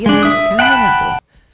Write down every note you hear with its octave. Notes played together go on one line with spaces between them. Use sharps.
G#3 D4
E5 D#6
F#5 G5 A5 B5